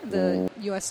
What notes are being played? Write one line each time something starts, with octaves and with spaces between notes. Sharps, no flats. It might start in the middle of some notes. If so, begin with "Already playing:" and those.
F#2